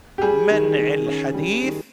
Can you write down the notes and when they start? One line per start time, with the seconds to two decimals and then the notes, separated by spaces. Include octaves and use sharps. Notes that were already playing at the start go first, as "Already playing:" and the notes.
0.18 G4
0.22 G3 G#4
0.51 D#3
0.79 D#3
1.06 C#4
1.34 G3
1.63 D#3